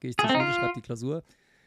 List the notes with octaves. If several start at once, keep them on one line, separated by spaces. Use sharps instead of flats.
G#4
A3
C4
D#4
F4